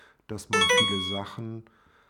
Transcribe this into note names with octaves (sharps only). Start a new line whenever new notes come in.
A4
C#6
B4
C#6